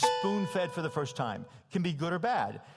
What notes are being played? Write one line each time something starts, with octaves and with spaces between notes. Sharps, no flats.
B4 A5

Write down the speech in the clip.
spoon fed for the first time. Can be good or bad.